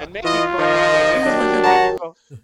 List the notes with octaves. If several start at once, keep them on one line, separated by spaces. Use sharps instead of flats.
E3 F4 D#5
D#3 F3 D#5
D#3 F#3 D4 G4
C#5 F#5 A5 A#5